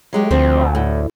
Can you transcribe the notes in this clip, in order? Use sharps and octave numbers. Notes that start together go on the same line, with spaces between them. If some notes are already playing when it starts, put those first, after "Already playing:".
F#3 G#3 G4
D2 F3 C4
A2